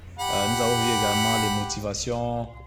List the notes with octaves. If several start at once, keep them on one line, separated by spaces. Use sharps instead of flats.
G4 F#5 B5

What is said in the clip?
nous avons vu également les motivations,